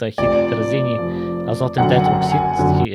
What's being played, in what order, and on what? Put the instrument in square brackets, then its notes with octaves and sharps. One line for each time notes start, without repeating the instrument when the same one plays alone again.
[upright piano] F1 F2 F3 [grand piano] D5
[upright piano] F1 F2 F3
[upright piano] F#1 F#2 D3 [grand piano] F#5
[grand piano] F#5
G#5
[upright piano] F#1 F#2 D3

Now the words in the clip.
хитразини азотен тетроксид. Хи,